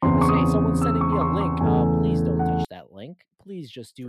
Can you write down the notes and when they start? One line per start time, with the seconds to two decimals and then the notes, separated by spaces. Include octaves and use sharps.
0.02 E2 C#3 E3 C4 C6
0.21 C#6
0.29 D#6
0.36 C#6
0.82 E6
1.01 C#6
1.12 C6
1.21 C#6
1.41 C#6
1.61 E2 C#3 E3 A3 G#5
2.39 F#5